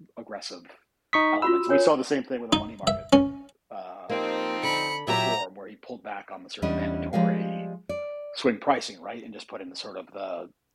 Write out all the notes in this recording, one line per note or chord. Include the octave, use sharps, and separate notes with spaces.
D#4 C#6 D#6 B6
F4 F#4 B5 E6
A#4 C#5 G#5
D#4
E5
C#4
F3 A#3 C4 D#4 G4
D3 B5 C#7
A#2 F#3 G4 E5 A#5
E2 G3 C#4 D4 D#5
F3 G3 G#3 F5
D5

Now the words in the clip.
aggressive elements. And we saw the same thing with the money market uh, reform where he pulled back on the sort of the mandatory swing pricing, right, and just put in the sort of the